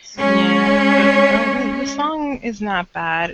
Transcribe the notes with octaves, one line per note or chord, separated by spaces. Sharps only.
G#3 C#4 C#5